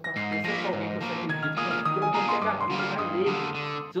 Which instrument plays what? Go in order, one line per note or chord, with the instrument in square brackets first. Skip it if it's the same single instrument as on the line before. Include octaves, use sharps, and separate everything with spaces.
[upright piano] A#6
[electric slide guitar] G#2 [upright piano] C7
[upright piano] C7
[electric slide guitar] F3 A#3 [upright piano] A#6
[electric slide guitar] G#2
F3 A#3
[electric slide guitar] D#3 [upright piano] G#6
[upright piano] F6
[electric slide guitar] A#3 F4 G#4 [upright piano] D#6
[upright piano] F6
[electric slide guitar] D#3 [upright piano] D#6
[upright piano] G#5
[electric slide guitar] A#3 F4 G#4 [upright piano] A#5
[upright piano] C6
[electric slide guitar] G2 [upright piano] D6
[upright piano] C6
[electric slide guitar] D3 G3 A#3
[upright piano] F6
[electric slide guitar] G2 [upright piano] D#6
[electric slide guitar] D3 G3 A#3
D3